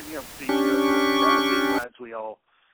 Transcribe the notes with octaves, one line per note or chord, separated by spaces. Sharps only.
C#4 D4 G4 C#6